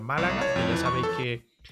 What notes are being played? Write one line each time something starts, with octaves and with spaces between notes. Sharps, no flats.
C2
C2
C#5
F2
E3
C#6
A4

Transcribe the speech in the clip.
Málaga, que ya sabéis que